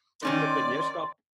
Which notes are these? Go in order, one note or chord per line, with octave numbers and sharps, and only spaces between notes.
D#3 C#4 D#4 D5 C6